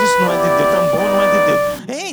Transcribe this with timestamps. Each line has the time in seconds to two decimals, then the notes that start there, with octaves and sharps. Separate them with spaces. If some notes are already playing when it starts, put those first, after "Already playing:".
Already playing: B4
0.26 B3 E4 G4 D5
0.97 G#3 B3 D#4 D5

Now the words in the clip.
isso não é de Deus, tambor não é de Deus. Ei,